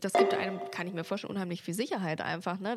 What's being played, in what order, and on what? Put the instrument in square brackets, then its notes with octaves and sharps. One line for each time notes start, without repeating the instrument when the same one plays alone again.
[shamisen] G4 D#5 F5